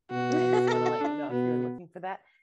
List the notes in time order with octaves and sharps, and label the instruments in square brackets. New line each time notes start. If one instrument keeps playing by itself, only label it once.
[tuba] B2 [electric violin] F#4
[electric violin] A4
D4
[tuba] B2 [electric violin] B3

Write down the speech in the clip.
I just want to let you know if you were looking for that.